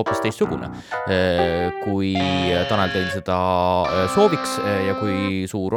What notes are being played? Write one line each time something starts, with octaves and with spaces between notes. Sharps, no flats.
E4 G4 A#4 C#5 D5
B1 F#2
B4 D#5 F5 F#5 A5
G4
C#5 F5
C4 D5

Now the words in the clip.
hoopis teistsugune. kui Tanel Tein seda sooviks ja kui suur